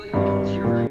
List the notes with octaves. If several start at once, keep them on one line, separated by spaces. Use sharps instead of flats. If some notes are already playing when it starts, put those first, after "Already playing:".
Already playing: C#7
G#1 G2 G3
A#2 G3